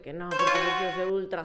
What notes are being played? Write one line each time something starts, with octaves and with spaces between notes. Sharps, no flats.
C5
C#5
F4
F#4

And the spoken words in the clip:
que no, porque yo quiero ser ultra